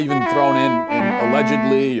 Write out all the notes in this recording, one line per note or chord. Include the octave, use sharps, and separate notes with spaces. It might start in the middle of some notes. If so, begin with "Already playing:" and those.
F#4
F#4
E4
D4
G3
B3
A3